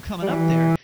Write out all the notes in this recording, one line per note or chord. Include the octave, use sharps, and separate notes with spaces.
G3
E3